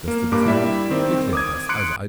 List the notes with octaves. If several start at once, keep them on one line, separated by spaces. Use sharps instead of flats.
A#3
G2 A#3 D6
G3 E4 D5 E5
D#3 C4
D6 D#6 G#6
C6 F#6 C#7 D7